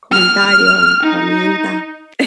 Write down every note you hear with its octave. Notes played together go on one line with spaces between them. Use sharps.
F6
D#4